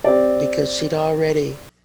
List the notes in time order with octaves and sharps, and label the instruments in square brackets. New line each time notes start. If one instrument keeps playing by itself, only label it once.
[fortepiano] C4 G4 D5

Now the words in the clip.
because she'd already,